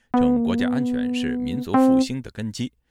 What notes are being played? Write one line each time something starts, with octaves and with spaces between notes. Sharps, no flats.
B3
A#3
B3
C4